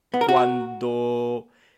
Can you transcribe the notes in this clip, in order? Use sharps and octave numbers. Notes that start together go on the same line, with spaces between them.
B3
A#4
F#4